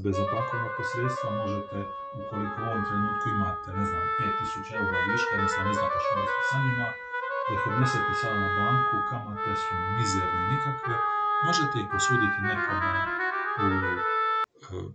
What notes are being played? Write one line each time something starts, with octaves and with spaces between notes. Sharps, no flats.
C#5
D5
C#5
C5
B4
C5
B4
C5
D5
C#5
C#5
C#5
A4
G#4
G4
G#4
A4
A#4
B4
A#4
A#4
A4
B4
C5
C#5
D5
C#5
C5
B4
B4
C5
C#5
C5
B4
A4
G#4
A4
G4
G#4
G4
F#4
F4
D#4
E4
E4
F4
F#4
G4
G#4
A4
A#4
B4
A4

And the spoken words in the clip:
bez bankovnog posredstva, možete, ukoliko u ovom trenutku imate, ne znam, 5000 eura viška, jednostavno ne znate što biste sa njima, da ih odnesete sada na banku, kamate su mizerne nikakve, možete ih posuditi nekome u e,